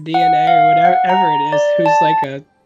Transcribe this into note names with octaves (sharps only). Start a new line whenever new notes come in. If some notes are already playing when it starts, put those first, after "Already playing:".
F#5
F5
F#5
A#5
D5
A5